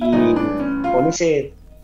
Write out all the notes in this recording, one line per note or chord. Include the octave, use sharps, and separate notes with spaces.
E4
A1 G2 E3 D#4
D4
C#4
F4